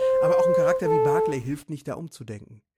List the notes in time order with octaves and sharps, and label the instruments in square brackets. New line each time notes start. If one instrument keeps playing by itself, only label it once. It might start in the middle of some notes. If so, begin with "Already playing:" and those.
Already playing: [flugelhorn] C5
A4